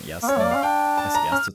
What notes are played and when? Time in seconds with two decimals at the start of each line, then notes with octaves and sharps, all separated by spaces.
0.22 A#3
0.28 C#4 C#5
0.37 A3
0.40 D5
0.45 A#3
0.51 C#4 F5
0.63 D4 G5
0.98 A5
1.15 A#5
1.32 C#4 F6